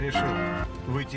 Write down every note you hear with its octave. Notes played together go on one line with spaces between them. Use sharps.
G2 F3 F5
D#5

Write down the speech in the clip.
решил выйти